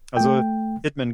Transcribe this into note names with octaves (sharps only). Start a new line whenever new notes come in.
A3 G5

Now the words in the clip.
Also Hitman